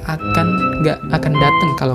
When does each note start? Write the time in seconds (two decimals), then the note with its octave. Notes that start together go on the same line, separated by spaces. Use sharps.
0.22 G#2 E6
0.50 C3
1.07 C3
1.35 E3 C6